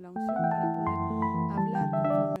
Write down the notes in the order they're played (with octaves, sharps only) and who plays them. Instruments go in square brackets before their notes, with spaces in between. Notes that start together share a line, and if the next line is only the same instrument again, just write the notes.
[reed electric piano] A3 G5
E5
F#5
E3 G5
A5
E4
F#2 C6
A3
B5
E3
G3 A5
G5
D3
E5
D4 E5
D5